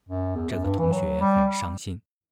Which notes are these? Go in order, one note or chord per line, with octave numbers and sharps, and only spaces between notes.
F#2
E2
F#2
G2
E3
F#3
G3